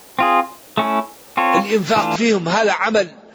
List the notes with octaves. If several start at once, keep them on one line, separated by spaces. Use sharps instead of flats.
C4 F4 G#4
A3 C#4 E4
C4 F4 A4 C#5
E3 A3 D4 F4